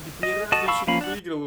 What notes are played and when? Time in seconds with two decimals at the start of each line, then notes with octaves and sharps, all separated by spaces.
0.23 D#5
0.52 F#4 A4 D#5 A5
0.68 F5 A5 B5 C#6 E6
0.87 F3 A#3 C#4 F5 B5
1.01 D4 F#5